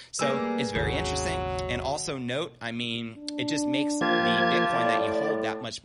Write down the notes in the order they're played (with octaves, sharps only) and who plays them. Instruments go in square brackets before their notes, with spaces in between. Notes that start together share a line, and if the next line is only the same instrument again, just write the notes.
[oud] G3 A#3 [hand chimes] G#4 G#5 E6 [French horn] B4
[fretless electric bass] G#1 D#2 [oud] C#3 [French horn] F#3
[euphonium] D4
[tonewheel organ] F3 A#3 G#6 [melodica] F4 G4 A5
[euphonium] A2 [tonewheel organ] D5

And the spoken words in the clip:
So it's very interesting. And also note, I mean, it just makes the Bitcoin that you hold that much